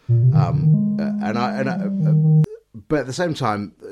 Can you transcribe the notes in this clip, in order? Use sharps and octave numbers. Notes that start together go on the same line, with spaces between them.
A#2
C3
D#3
D3
D3
D#3
G#3
F3
G3
D#3
D#3